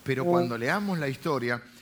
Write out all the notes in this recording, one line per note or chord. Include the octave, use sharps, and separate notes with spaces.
F3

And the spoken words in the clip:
Pero cuando leamos la historia,